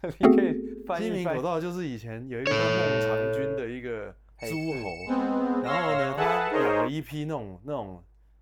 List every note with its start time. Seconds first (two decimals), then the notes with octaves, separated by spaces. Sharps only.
0.23 A3 B3 C4 F#4 G#4 A4
2.47 A4 C#5
4.39 C#7 E7
5.06 G#3 B3 C4
5.63 C#5 F5 C6 E6 A#6
6.17 G#4 A4 B4 E5 F#5 A5
6.51 D#4 G#4 A#4 C5 C#5 D#5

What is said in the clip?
你可以翻译。鸡鸣狗盗就是以前有一个叫孟尝君的一个诸侯，然后呢，他养了一批那种那种